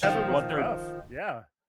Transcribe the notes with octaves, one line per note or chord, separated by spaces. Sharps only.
D#3 F3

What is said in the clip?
2007 was what they're rough. Yeah.